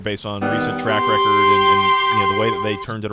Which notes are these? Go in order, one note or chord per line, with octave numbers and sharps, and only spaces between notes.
D#3 G3 B3
G4 C6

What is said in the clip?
based on recent track record and, and you know the way that they turned it